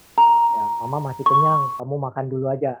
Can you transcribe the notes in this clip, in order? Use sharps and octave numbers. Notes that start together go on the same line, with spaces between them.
A#5
C#6